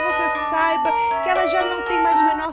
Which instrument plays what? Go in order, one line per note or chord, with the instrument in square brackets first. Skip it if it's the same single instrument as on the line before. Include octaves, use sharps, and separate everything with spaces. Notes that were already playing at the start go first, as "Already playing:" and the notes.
Already playing: [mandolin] B4 [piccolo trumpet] D#5
[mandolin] D4
D4
F#4
A#4
[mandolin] C#4 [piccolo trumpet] E5
[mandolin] D5
[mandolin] F#4 [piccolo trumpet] A#4
[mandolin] A4
[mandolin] D#4 [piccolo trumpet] F#4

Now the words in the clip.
você saiba que elas já não têm mais o menor